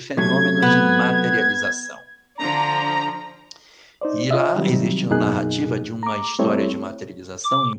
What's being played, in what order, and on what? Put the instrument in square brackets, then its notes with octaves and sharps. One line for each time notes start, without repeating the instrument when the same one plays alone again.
[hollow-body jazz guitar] C3 F#3 A3 [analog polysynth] G#6
[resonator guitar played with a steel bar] B3
[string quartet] D3 F3 D4 [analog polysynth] A#5
[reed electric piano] D#4 C5 D5
F4 D#5 E5
D#3 F#3 G3 C4
F#2 B2 A#3 D#4 G#4 F#6
A#5 D6
G3 A3 C4 E4 C#5
[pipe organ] D6